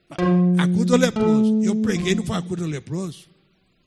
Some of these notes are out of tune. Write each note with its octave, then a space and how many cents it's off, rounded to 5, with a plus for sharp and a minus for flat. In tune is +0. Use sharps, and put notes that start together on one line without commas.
F3 +40
A3 -25
F3 +20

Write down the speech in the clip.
a cura do leproso. Eu preguei, não foi a cura do leproso.